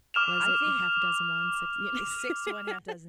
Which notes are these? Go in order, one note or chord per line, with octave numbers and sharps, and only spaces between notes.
D6 F6 E7 F7